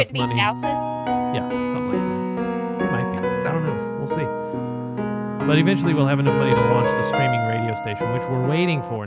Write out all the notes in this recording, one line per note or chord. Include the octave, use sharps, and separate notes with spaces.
B2 A#5
D#4 G#5
B3 F#5
B3
F#3
A#3
F#3 C#5
B2 B4
G#3 A#4
D#4 A#4
B2
G#3
C#3
C#3
G#3 A#4
A#4
B4
D#4
C#5
D#4 F5
D#4
F3 B4
F3